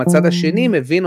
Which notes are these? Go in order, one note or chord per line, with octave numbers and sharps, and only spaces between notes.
F3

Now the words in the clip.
הצד השני מבין